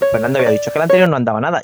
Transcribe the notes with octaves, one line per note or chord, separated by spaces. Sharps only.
C#5
C#5
D5
C#5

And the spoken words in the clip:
Fernando había dicho que el anterior no andaba nada.